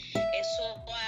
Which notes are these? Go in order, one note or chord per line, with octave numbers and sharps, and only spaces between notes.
E5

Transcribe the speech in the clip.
Eso